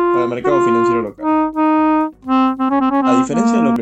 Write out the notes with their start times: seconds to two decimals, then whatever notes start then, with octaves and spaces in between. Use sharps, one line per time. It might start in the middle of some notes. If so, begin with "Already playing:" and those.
Already playing: F4
0.45 F#4
0.50 F4
1.20 D#4
1.55 D#4
2.25 C4
2.59 C4
2.70 C#4
2.81 C4
2.91 C#4
3.02 C4
3.29 A#3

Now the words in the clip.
para el mercado financiero local. A diferencia de lo que